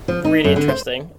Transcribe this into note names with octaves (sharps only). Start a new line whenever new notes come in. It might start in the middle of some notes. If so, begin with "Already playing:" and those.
F3
D#4
F#2
D3
C5